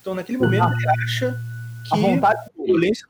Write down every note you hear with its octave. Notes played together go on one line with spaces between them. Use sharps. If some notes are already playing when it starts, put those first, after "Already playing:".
A#2 F#6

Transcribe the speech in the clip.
Então, naquele momento, ele acha que a, violência